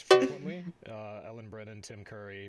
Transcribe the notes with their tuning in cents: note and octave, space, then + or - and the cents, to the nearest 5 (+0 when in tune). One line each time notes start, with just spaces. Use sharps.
F#4 +35 C5 -25 D#5 -45